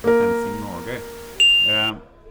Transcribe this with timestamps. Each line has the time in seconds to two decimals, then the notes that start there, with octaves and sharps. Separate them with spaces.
0.04 A#3 A#4
1.40 F7